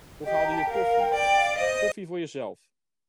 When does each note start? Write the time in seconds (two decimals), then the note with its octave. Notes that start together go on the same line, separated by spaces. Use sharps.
0.25 G4 D#5
0.44 A#5
0.53 A5
0.61 G5
0.70 A#4 F5
0.84 F5
1.00 G5
1.14 D5 G5
1.36 F5
1.59 C5 D#5